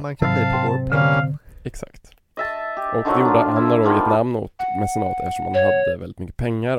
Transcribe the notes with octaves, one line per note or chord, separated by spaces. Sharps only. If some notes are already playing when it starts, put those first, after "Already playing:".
G#2 C3 F#3 F5 A5 E6
G5 C6
D3 G3 A#3 C#4 F5
D#5 E5 A5
G4
D3 D#3 F3 F#3
D4 F4
E4
D#3 F3 G3 B3
F#5
C#5